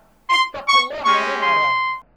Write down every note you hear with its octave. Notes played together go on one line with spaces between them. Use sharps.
C6
C#6
G#3 C#4 G4 C#6
C6